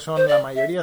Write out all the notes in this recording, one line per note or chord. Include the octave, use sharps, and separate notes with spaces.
C5
D5
E5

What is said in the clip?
son la mayoría